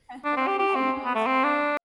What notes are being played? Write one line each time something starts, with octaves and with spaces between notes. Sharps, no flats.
D4
C4
G4
G4
C4
B3
A3
C4
D4